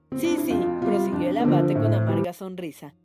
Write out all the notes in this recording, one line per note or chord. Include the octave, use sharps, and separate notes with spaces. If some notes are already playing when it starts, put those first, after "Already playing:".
C4
D4
E4
F2 F4
C3 G3 F4
F2 D4
A#3
D3 F3 C4
A2
E3 G3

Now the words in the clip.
Sí, sí, prosiguió el abate con amarga sonrisa.